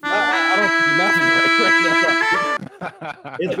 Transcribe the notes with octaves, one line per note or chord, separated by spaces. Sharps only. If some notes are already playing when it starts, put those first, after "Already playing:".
D4
E4
E4
E4
E4
A4
D5